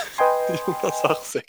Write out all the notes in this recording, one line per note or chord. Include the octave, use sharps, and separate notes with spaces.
B4 D#5 G5 G#5 C6